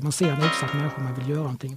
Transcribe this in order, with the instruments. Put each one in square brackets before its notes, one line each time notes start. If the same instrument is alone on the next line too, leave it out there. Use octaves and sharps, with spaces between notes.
[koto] F4
G3 C4 C#4 A#4 C#5 D#5
A#4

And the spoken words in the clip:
Man ser en utsatt människa man vill göra någonting.